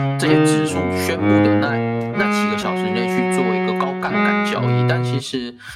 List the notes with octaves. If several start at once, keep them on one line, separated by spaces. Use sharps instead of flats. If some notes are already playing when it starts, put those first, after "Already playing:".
Already playing: C#3
D#3
F#2
G#2
A#2
G#3
F#3
G#3
B2